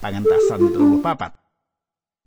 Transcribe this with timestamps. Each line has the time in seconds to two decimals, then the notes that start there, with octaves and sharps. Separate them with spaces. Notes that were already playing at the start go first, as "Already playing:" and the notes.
0.24 A4
0.41 G4
0.59 F4
0.78 D4